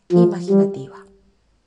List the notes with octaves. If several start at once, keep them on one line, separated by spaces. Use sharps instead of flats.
F3
G3